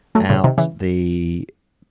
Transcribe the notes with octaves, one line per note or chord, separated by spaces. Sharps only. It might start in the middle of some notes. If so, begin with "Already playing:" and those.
F#3 A3
A2 C#3
C3 D#3
C#3 E3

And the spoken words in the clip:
out the